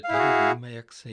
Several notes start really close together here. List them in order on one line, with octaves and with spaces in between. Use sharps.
F5 E4 G#4 F#4